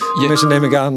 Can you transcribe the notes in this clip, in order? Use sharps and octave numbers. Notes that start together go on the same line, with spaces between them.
A#4 C6 D#6
D#4
D5 D6 F6
D#4